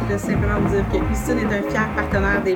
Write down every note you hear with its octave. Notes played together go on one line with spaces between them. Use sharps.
G2
D#3 G3 B3 E4
G2
D#3 G3 B3 E4
G#3
D#4 G#4 C#5
G#3
D#4 G#4 C#5
G#3
D#4 G#4 C#5
G#3
D#4 G#4 C#5
G3
A#3 D#4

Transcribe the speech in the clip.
Je simplement vous dire que Houston est un fier partenaire des